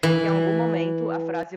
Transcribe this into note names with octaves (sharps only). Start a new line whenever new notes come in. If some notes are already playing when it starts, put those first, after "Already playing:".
E3